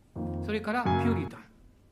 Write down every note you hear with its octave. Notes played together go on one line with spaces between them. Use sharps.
F2 D#3 A#3
F#2 C#3 F#3 A#3 G#5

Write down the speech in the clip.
それからピューリタン。